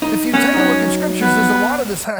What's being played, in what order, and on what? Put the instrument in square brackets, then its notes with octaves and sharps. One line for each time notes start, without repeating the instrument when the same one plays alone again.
[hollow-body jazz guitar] D#4
[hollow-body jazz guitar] B3 [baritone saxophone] C#4
[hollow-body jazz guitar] F#3 D#4
[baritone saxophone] B3